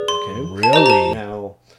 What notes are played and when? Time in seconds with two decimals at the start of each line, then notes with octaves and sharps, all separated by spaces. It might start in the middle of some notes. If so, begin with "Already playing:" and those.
Already playing: G#4 B4 D5
0.08 C6
0.63 A5
0.73 G4 C5 D#5 A#5
0.86 A#5
0.90 A5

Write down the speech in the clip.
okay Really? now,